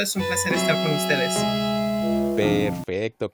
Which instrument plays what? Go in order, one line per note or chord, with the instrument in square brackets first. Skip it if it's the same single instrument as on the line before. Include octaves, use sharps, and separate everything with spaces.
[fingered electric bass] F#2 [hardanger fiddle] B4 A5
[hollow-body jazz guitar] F#3 [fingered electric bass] C4 [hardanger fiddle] G#4 E5
[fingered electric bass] D2 C3 [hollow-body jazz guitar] G#3
[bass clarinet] C#2
[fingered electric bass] B1 D3 G3 [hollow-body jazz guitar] F2 [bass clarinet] D4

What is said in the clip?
Es un placer estar con ustedes. Perfecto.